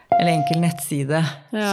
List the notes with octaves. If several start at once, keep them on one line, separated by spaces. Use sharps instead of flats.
F5